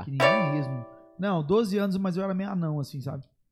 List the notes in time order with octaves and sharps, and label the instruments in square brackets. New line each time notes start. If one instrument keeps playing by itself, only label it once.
[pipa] E4 G4 C#5 D5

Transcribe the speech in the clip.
Pequenininho mesmo. Não, 12 anos, mas eu era meio anão, assim, sabe?